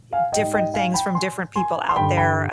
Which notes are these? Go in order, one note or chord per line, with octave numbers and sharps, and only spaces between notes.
F5 G#5
G#2 G3 D#5 G5
D#5 G5
F5 G#5
G5 B5
G#5 C6
G#5 C6
C6
G2 D3 G3 G5 B5
G5 B5